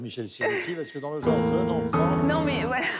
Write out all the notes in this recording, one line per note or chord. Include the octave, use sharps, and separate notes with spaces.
A#6
E2 A2 A#3
G1 E2 C#4 A4 D#6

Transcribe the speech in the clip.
Michel Sirotti, parce que dans le genre jeune enfant, Non, mais voilà.